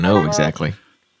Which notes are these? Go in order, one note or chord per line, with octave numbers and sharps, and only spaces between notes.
D4
G4
G#3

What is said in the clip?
know exactly.